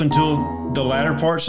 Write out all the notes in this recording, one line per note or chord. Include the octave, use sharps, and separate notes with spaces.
E2 A#5
E2
E3
A#3